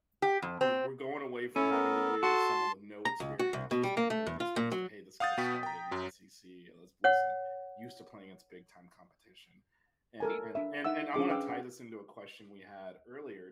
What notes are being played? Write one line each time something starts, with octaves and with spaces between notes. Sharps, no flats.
G4
F2
C4
C#4 E4 A4
B3 A#4
F#4 A5 C6
A#5
C#2
F#4
C2
B2
G3
A#3
A3
E2
F4
A#2
F#3
F5 F#5 D#6 G6 A6
B2 B3 F#4 G5 B6
G5 A#5
F#2 F#3
C#5 F#5
A4 A#4 G#5
D4 E5
D#4 E5 F#5 E6
C#4 D4 G#4 D6
B4 F5 G5 D6 E6
F#5